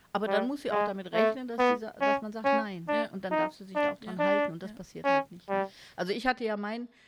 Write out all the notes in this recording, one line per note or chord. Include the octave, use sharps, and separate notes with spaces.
G3
G#3
A3
B3
C#4
C#4
D4
D#4
D4
D4
C#4
G3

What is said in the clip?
Aber dann muss sie auch damit rechnen, dass, dieser, dass man sagt Nein. Ja. Und dann darf sie sich da auch dran Ja. halten. Und das Ja. passiert halt nicht. Ne? Also ich hatte ja mein,